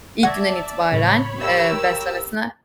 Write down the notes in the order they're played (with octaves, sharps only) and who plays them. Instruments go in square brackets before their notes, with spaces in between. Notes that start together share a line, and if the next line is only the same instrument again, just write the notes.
[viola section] D5 E5 A5 [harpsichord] F#5 [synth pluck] C#6 G#6 A#6
[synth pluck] A2 C#3 [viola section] C#5 B5
[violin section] G4 A#4 E6